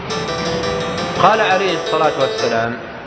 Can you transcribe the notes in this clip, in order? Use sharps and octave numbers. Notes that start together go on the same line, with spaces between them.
G3 A4
E3 G4
G4
E3 F4
E3 G4
G3
F3 G4
D3
D3
D3
E3
A3
E3
A3
A#2 A4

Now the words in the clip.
قال عليه الصلاة والسلام